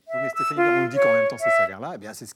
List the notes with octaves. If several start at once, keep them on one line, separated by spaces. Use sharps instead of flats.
E5
E6
F4
C#5
E5